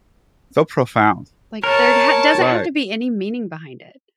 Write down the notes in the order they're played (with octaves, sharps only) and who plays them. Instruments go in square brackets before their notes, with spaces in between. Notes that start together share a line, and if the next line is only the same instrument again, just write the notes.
[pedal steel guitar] A#4 [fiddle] C#5 A5